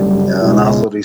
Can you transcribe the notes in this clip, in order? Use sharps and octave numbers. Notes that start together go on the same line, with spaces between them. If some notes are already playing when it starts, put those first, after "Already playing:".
Already playing: F#1 F#2 D3 G3
C#2 B2 G#3 C#4 E4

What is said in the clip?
e, názory